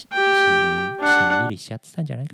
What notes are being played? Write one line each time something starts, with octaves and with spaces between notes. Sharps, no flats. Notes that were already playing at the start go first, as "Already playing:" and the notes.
G4 G5
D4 F#5